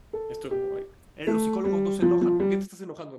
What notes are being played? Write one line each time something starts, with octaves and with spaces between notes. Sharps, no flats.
A4
G4
A3
G3
F3
F3
G3